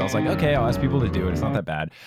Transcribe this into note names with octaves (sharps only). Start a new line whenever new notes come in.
C3
D#3
F#2
D1
G1
F#2
F2
D#2
E2
D2
C#3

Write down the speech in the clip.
I was like, okay, I'll ask people to do it. It's not that bad.